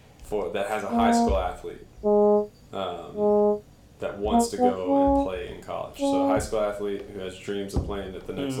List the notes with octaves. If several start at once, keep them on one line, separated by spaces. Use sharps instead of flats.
A#3
G#3
G#3
A#3
B3
C#4
C#4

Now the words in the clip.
for that has a high school athlete um, that wants to go and play in college? So a high school athlete who has dreams of playing at the next Mm.